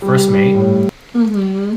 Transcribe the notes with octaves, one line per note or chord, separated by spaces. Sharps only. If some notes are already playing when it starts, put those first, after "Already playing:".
G3
G3
A2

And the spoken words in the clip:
first mate. Mm-hmm.